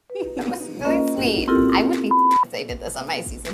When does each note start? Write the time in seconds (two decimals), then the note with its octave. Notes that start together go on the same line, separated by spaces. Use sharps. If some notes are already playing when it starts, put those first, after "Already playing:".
0.10 B4
0.85 A#3 C#4 F4 A#4 C5 D#5
1.48 C4 E4 F4 G4 A4 A#4